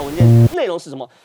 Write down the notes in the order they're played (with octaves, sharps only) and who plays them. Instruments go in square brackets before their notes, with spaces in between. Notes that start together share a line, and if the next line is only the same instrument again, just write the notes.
[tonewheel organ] A#2